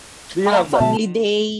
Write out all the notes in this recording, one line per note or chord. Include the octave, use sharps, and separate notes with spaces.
B2 D3 F#3 E5 A5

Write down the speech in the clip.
Do Parang that family day.